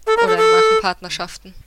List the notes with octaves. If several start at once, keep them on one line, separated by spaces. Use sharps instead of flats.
A4
A#4
A4
A4